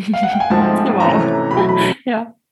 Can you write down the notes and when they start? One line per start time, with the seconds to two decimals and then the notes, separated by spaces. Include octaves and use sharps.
0.14 F5
0.23 F#5
0.31 G5
0.40 G#5
0.50 G#2 F3 A3 C4 A5
1.00 C3 E3 A3 C#4 A#5
1.51 B2 F#3 A3 B5
1.69 B5